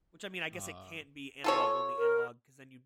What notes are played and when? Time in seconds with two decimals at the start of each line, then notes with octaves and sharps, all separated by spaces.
1.44 F4 A4 C#5
1.98 A#4